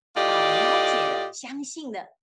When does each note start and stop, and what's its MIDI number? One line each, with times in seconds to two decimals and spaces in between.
0.16 1.26 45
0.16 1.26 65
0.16 1.26 67
0.16 1.26 74
0.16 1.26 75